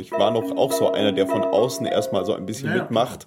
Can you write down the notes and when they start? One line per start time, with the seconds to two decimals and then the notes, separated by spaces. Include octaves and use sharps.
0.12 F4 A#4 E5
0.42 C#4
0.70 F4 A#4 E5
0.99 C#4
1.29 F4 A#4 E5
1.58 G4
1.87 C5 F5
2.16 G4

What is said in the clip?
ich war noch auch so einer, der von außen erstmal so ein bisschen ja, mitmacht